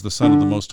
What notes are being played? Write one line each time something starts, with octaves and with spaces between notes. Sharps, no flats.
D3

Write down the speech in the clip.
the son of the most